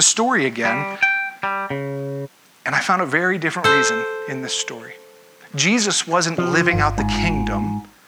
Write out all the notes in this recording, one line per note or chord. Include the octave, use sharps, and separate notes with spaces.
G3
G5
G3
C#3
A4 C5
F3
G1 F4
G#2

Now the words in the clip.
story again, and I found a very different reason in this story. Jesus wasn't living out the kingdom